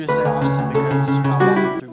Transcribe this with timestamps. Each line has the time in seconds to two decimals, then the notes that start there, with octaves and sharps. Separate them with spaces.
0.09 D2 B4
0.25 D2
0.41 C#3
0.59 D2
0.74 C#3 A4
0.91 C#3
1.08 C#3
1.24 C#3
1.40 G3 F#4
1.56 E4